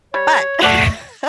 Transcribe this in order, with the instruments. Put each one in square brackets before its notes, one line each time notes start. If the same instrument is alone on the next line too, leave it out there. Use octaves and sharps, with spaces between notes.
[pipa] G3 [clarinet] C#5
[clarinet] A3 [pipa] A4 D5 F#5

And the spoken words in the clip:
But